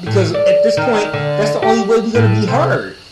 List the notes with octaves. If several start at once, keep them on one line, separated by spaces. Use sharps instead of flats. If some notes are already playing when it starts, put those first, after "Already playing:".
A2
D5
D#3
D3
G4
A2
C3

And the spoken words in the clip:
Because at this point, that's the only way we're to be heard.